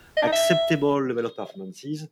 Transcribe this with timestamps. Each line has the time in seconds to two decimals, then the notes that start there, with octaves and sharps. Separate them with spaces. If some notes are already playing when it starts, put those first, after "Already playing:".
0.17 D#5
0.22 D4
0.27 D#4
0.32 E5